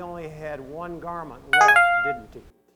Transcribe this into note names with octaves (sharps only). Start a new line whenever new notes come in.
F#5
G#4
G#5
F5